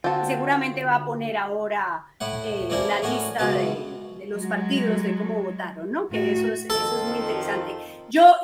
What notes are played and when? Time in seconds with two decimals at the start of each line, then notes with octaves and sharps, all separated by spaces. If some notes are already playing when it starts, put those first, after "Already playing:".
0.04 D3 C4 F4 F#4 A5
2.20 A2 E4 F#5
2.70 E3 G#3 A#3 C4 D4 E4
3.02 A2 C#4 F#4 A#4
3.39 C#2 F#2 B2 F4 A5
4.33 F#3 G#3
6.10 A2 F#4
6.70 F2 D#3 F3 A4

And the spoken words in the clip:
y seguramente va a poner ahora eh, la lista de, los partidos, de cómo votaron, ¿no? Que eso es, eso es muy interesante. Yo